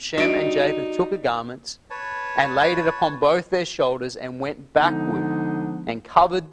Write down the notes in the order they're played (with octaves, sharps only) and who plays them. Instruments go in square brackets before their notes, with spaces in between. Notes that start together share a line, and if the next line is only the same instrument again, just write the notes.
[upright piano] G3 D7 [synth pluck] D4 D#5 E5 [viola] D#4 [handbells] F#4
[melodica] B4 C#5 A5
[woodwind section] D3 F3 G#3 B3 D4 D#4